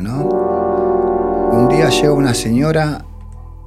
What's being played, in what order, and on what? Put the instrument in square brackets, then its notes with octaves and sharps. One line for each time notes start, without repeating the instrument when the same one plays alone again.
[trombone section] F#3 G3 A#3 D4 F4 F#4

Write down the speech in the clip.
¿no? Un día llega una señora